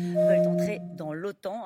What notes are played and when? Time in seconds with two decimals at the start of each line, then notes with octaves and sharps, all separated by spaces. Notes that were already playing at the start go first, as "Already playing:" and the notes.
Already playing: F3
0.16 D#5